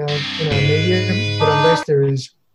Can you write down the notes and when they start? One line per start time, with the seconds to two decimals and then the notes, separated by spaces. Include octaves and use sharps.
0.09 G2 C4
0.51 G#2 B4
1.40 D4 D#4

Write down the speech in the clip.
our, in our media, that unless there is